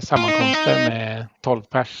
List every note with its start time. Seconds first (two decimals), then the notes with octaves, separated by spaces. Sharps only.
0.17 F4
0.28 D#4
0.41 C4
0.53 D#4